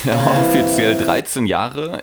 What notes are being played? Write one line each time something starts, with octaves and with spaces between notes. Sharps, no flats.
C#3
A#3
C3
E3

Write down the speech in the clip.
offiziell 13 Jahre.